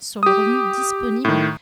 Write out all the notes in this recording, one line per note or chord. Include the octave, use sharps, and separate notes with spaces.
G4 D#6
A2 D#3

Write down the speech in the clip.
sur le revenu disponible